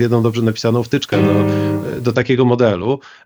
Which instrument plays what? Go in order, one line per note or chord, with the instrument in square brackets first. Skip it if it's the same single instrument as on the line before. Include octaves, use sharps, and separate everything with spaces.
[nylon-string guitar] G#2 D#3 G3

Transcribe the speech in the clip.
jedną dobrze napisaną wtyczkę do, do takiego modelu.